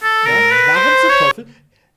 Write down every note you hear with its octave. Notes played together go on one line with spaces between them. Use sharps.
A4
A#4
B4
C5
C#5